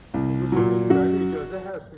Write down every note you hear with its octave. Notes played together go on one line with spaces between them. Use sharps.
C2
A#2 F#3
F#2 F#4